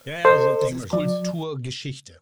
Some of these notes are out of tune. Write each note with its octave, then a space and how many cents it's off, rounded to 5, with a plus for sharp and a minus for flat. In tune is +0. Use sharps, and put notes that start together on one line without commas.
A4 +35 C5 +0 D#5 -35
F#3 -45 D5 +20